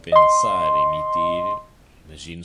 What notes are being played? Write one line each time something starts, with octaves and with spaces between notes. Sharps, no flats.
D#5 C6